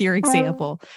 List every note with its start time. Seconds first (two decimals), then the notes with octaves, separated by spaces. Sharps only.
0.23 D4
0.28 C4